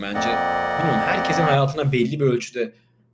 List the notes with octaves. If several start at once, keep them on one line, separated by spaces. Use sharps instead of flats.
F2 A#3 C4 D5 D#5 F#5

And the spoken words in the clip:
Bence bilmiyorum herkesin hayatına belli bir ölçüde